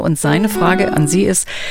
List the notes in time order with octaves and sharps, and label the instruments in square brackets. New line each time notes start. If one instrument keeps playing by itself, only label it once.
[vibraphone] G#3 [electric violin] A4
[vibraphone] G#3
[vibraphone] B3 [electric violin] F#4
[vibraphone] E4
D4
D4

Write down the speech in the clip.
Und seine Frage an Sie ist,